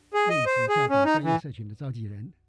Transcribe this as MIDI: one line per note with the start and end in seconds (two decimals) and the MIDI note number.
0.14 0.29 68
0.30 0.45 75
0.46 0.65 72
0.69 0.85 68
0.90 1.04 61
1.05 1.17 63
1.24 1.36 52